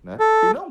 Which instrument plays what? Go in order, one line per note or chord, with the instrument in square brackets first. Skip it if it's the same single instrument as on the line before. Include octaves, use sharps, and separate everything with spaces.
[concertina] A4